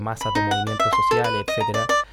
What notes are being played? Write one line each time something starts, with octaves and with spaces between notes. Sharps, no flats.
B5
D#4
F#5
D5
E5
C6
A4
B4
D#5
A#5
D5
D5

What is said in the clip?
masas, de movimientos sociales, etcétera,